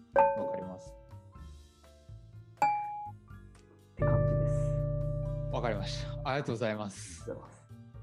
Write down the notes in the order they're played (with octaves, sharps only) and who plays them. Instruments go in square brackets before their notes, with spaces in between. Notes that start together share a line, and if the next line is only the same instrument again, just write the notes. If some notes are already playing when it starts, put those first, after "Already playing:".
[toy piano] C#5 A5
G#5
[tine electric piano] G1 A#2 D3 D5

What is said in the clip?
わかりますて感じです。わかりましたありがとうございまあす。